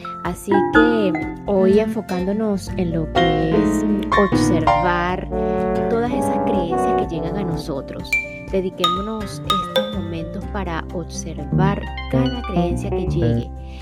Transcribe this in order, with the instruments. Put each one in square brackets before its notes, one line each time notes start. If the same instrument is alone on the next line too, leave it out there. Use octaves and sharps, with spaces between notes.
[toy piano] E6
D4 F4
D#4 C5 D#6
F#5
[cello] A3
[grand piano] C4 F#4 F5 A#6 G7
G#3 A3 D#4
C6 C#6 A6 A#6
A#2 D#3 B3
D5 F5 G5 A#5 C6
[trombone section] F#3 A3
G2 G#3 C#4
F#2 B3 F#4
D3 E3
[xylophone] D7
D#6
D#6
C5
[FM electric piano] D#2
A#5
A#5
C6
C3
F#6
D6
F3
B1
F#3
D2
A#2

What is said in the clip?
Así que hoy enfocándonos en lo que es mm, observar todas esas creencias que llegan a nosotros. Dediquémonos estos momentos para observar cada creencia que llegue